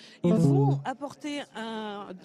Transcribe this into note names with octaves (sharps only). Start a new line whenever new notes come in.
F3
A3
E3
C#3